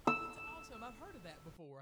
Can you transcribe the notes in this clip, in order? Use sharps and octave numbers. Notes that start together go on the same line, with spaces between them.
E6